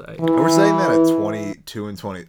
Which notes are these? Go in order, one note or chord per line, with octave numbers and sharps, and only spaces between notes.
E3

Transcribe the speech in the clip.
I We're saying that at twenty two and twenty.